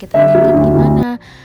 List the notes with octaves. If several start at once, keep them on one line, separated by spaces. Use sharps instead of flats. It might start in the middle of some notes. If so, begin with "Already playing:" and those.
D3 E5
F#3
D2
D2